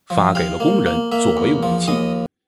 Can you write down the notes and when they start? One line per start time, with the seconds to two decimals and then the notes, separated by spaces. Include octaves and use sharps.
0.10 F3
0.35 C3 F5
0.60 A#3
0.86 A#3
1.12 A#3 E5
1.37 E2
1.63 F3
1.88 D#2 D#5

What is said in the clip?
发给了工人作为武器，